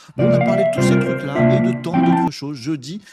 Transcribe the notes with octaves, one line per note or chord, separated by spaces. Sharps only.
C3 F3 A#3 D5
F5
E5
C3 G3 C4 F4 C5
A#4
C5
C3 F3 A#3 D4 F4 E5
F3 C4 E4 G5
G5
A5